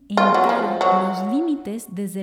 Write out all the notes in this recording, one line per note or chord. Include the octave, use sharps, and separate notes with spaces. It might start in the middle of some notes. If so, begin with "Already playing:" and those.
F4
F#3
F3
F#3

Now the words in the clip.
encara los límites desde